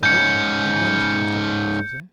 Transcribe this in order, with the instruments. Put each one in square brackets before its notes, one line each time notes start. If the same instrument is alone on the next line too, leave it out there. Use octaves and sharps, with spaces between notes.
[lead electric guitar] G#2 C#4 [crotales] G6 C#7